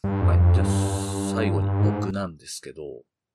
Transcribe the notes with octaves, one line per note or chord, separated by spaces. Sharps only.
G2
F2
F2
G2
G2
G#2